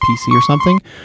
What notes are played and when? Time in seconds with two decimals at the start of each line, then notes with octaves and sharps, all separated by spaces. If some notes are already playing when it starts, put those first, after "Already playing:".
0.01 C6
0.31 C#6
0.60 C6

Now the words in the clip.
PC or something,